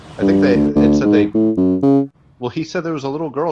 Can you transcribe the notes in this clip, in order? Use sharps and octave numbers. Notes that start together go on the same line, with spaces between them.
G2
D2
D2
G#2
A2
F#2
C#3